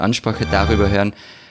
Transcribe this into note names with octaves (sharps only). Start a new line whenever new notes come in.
D#2 G5 D6